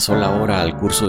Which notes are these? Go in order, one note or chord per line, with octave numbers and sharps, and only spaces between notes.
D2 C#3 G3 D4
C#4
B3
B3
A4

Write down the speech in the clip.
sola hora al curso